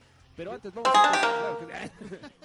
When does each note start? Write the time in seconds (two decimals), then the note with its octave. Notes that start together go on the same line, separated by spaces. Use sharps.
0.85 C4
0.94 G#4
1.04 D4
1.13 G4
1.23 A#3